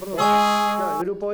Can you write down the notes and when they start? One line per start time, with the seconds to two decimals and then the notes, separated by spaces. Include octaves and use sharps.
0.19 G#3 G#4 G#5 C#6 E6